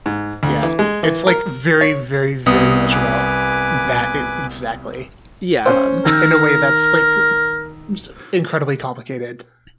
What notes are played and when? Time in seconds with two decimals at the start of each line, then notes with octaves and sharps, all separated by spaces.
0.06 G#2
0.43 D2
0.63 E3
0.79 G#3
1.03 E3
1.27 A#4
1.81 C#5
2.46 C2 B3 D#6
2.91 B4 G#5 D6
5.66 C#4 C5
6.05 D#3 A#4 E6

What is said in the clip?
Yeah, it's like very, very, very much about that exactly. Yeah. Um, in a way that's like just incredibly complicated.